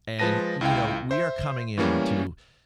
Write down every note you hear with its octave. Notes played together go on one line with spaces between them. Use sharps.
F3 G#3 B4 A5 A#6 D#7
C#2 E4 F5 G5
C5 E5 C6
A2 E3 G3 A#3 C#4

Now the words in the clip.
And you know, we are coming into